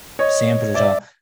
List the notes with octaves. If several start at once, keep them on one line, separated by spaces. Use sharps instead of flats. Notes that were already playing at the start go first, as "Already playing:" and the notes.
C#5 D#5
D5 E5